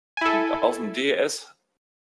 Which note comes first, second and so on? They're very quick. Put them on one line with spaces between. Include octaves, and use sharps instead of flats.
G#5 E4 A4